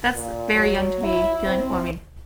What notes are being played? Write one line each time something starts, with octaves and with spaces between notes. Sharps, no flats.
A#2
F#3
E4
C4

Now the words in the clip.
that's very young to be dealing. Well, I mean,